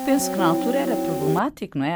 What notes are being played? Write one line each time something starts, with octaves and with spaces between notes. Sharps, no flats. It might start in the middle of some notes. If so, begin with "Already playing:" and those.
Already playing: C4
F#3
C4 E4
F#3 D#4
C4 E4
E2 F#4
G4